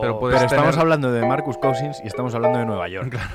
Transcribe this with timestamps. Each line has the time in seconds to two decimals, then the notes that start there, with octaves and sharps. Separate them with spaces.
0.32 E5 F5 A5 A#5 D#6 E6
1.22 F4 G#4 C5 D#5 F#5 G5
1.63 B4 C#5 E5 G5
2.11 G#4 C5
2.43 A4 D#5 G5 A5